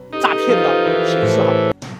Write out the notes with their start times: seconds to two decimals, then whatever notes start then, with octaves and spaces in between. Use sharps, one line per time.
0.13 D#4 G4 A4
0.37 A4 B4
0.49 F3
0.61 A4 B4
0.85 E3 A#4 C5
1.10 A#4 C5
1.22 A2
1.34 B4 C#5